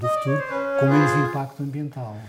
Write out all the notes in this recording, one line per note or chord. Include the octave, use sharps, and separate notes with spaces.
D#5
D5
C#5
C5
C#4 B4
C#5
F4 G#4 B4
C5